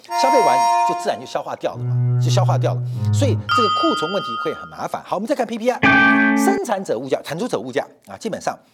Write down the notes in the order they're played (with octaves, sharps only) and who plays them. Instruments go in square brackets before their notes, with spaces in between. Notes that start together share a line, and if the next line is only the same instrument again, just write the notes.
[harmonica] F4 A#5
[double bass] B2
G#2
[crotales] D#6 F6
[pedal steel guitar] A3 C#4 G5 D6 G6